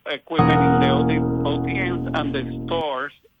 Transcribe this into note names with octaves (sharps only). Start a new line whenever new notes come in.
E1 A#3 C#4 A#4 F#5 D#6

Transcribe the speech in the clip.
equipment in the OT- OTNs and the stores.